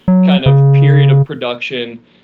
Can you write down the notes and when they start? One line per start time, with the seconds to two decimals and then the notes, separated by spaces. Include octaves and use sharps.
0.08 F#3
0.46 C#3